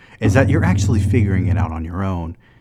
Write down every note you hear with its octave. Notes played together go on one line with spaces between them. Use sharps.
F#2 A2 A#3 C#4